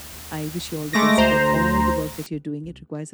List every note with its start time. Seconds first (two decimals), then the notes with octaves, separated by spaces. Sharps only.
0.93 G#3 A3 D6 A#6
1.17 D2 C5 A#5